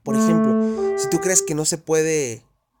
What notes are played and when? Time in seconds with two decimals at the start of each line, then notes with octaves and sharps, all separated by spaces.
0.08 A3
0.77 G4